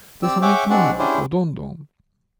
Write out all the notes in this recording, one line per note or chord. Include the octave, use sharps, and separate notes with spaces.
C4 G4 D5 E6
G#4 C#5 E5 F#5 G5 D6
G#3 C4 D4 F#4 D5 F#5
C#4 D4 E4 G4 G#4 C5